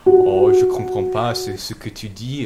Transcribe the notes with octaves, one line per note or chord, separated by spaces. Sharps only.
F#4